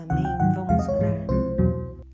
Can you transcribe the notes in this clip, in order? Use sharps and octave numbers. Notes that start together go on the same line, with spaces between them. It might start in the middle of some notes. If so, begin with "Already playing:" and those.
D2 C3 D#3 F#5
G5
G#2 D#3 F#3 F#5
E2 C3 F3 G#3 F5
D#5
C#5
G#2 E3 G#3
C2 C3 F3 G#3 C5
E2 B2 F#3